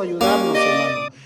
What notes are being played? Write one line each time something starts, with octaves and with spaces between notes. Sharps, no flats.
A#3 C#4 G4
D5 D#5 D6 D#6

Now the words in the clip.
a ayudarnos, hermano.